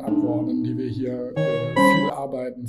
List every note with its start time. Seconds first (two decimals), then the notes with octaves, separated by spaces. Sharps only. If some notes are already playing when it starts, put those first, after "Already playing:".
0.07 A3 D4 D#4
1.37 D#3 C#5
1.76 G3 C#4 C5 B5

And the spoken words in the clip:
Abgeordneten, die wir hier äh, viel arbeiten